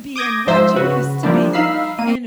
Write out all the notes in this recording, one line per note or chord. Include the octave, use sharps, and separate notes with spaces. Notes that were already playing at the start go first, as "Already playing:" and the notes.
D6 D#6 G6 G#6 A#6
G#2 F3 C5 E5 E6
C#3 F#4 B4
F3 G3 A#3 D4 E4
D#4 F5 B5 E6 C7
A#3 D#7